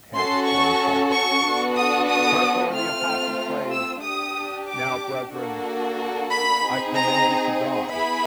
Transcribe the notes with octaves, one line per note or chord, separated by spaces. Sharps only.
C#4 F#4 A4 C6
C#6
C#6
B3 D4 F#4 A4
D#6
D#6
A3 C4 F4 F6
E6
D4 G4 D#6
D6
A#3 D4 F#4 A4
B5
C4 D#4 G#4
A#5
B3 E4 G#4 B5